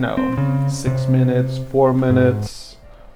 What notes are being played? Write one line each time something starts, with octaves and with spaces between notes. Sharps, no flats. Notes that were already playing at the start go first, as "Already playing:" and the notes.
C4
C#3
C3
G#2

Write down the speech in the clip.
know, six minutes, four minutes,